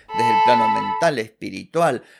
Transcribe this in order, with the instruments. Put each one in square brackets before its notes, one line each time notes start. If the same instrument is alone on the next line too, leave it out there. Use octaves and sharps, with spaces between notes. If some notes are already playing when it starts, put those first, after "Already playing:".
[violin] A4 B5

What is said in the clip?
desde el plano mental, espiritual,